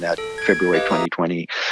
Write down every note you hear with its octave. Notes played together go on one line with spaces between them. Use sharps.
A4
G#6 D7
G4 B4 D#5 F5
E5 A#5 D#6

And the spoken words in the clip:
that February 2020